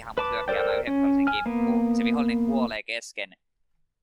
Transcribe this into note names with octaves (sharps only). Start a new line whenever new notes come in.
B4 A5 D6
A4 A#4 C5 D5 G5
C#4
G#5 F6
A#3 B3